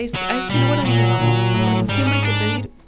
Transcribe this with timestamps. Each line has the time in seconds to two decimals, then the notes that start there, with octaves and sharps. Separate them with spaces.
0.15 F#3
0.50 A#2 G3
0.84 A#2 F#3
1.20 A#2
1.54 A2
1.89 G#2 G3
2.07 C#4
2.23 D4